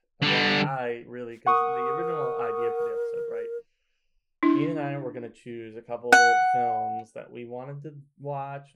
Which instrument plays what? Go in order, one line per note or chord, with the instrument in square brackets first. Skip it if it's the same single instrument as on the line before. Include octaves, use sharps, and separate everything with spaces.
[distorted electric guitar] D3 G3
[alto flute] A#4 [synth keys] F#5 C#6 D#6
[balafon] D4 E4
[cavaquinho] F#5